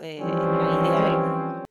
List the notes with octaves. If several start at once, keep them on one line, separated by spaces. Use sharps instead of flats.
E3 F3 G3 C4 C#4